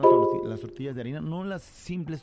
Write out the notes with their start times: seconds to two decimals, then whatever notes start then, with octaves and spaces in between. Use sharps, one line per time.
0.03 F4 G4 G#4 C5 D#5 B5